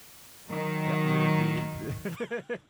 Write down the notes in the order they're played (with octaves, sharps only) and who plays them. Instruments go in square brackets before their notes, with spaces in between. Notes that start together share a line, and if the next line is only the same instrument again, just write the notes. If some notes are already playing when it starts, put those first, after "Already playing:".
[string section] D#3 F#3